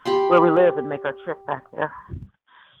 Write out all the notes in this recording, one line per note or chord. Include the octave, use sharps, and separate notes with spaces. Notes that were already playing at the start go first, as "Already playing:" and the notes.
G4 B5 C6